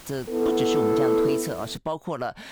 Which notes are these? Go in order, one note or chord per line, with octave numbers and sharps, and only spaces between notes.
B3 E4 A4